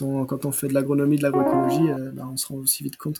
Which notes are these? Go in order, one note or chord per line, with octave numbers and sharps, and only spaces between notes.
F#4
C#4
D#4
F4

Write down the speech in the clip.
quand on, fait de l'agronomie, de l'agroécologie, euh, bah, on se rend aussi vite compte